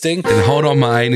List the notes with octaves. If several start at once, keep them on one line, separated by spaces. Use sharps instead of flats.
C4 A#4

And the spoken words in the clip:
Ding. Dann hau doch mal einen